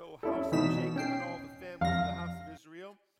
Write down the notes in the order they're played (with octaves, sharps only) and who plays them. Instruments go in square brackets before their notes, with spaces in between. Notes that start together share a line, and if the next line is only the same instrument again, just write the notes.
[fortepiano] C#4 E4 A4
[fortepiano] B2 D#4 [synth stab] E3 B6 E7
[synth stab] C#4 G5 C7
[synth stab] F2 A#6 [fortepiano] F5